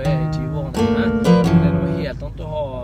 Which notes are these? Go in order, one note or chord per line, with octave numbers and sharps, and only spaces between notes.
D#3
G2 A3 A#3
F3 A#4 B4 D5
F#2 E3 F3